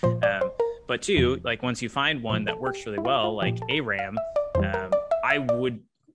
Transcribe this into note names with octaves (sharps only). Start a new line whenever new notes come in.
A#2 F3 C5
D5
C5
A#4
E2 C3 F3
A#2 F3 C5
A4
G4
E4
F4
F4
A#2 F3 G4
A4
A#4
F5
E5
D5
F2 E3 G3 C5
A#4
D5
E5
E5
D5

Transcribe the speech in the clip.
Um, but two, like once you find one that works really well, like ARAM, um, I would